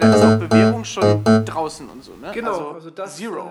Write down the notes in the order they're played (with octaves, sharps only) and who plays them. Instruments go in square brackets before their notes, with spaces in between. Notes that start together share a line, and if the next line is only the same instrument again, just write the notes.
[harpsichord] A2
G#2
A2
A2
G#2
A2